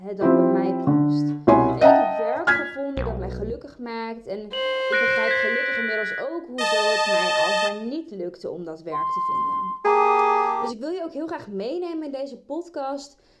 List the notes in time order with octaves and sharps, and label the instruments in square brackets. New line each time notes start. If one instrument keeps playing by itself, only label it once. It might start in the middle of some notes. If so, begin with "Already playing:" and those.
[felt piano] F3 C4 E4 G4
D3
C2 B2 E4 C#5 G#5 C6
D#5 E5 F#5 G5 A5 A#5
F6 G#6 B6
[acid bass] B1
[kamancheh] C5 [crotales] F#7
[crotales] F#6 A#6 D7
G#6 B6
[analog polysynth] D#5 A5
[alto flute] C6
[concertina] A#3 G4 [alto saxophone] G#4 [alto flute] A5